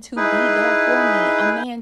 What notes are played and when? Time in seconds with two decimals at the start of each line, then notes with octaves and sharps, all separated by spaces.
0.17 D#4 E4 G#4 B4